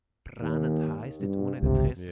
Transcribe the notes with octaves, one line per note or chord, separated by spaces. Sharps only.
D#2
G2
G#1 C#2 C3